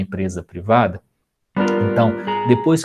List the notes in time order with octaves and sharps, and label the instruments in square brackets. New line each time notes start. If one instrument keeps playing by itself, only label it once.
[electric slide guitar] G3 F4 [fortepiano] B3 D4 A#4
[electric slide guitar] G#4 A#5